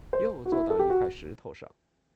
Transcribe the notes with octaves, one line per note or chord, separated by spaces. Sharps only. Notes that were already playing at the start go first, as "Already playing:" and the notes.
C5
F#4
E4
A4
G4
F#4